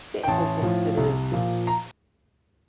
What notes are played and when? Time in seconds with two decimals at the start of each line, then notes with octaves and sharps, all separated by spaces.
0.23 G5
0.27 A1 A5
0.62 A2 F3
0.97 C2
1.32 A#2 F3
1.67 A#5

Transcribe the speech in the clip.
て報告する